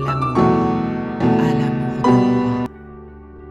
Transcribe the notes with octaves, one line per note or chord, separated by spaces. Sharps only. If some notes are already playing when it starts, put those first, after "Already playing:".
Already playing: C#6 D6
E6
D6
E2 B2 F#3 A3 C#6
E2 B2 A3
B2 G3 B3 B5